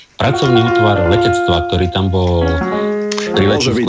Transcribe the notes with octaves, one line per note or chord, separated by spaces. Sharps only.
F4
F#4
F4
F#4
F4
D4
F4
F4
C#4
F#3
G#3
F3
F#3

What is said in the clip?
pracovný útvar letectva, ktorý tam bol pri letisku.